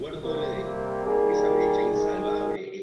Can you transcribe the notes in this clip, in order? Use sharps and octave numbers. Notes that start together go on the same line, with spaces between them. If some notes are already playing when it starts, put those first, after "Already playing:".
C3 G3 A#3 A#4
D#3 G3 A#3 G#4
D#3 G#3